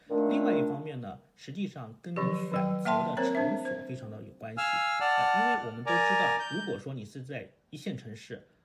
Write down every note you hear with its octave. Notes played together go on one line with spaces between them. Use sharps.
A#2 D#3 A3 D4
D#3 F3 F#3 G4
D#3 F#3 G5
A#3 E5 G5 A5 C6
C4 A#4 C5 C#5 A#5
D4 C5 E5
C5
F5 G#5 E6 F6
D5 F#5 A5 F6
A#4 D5 G#5 A#5
G6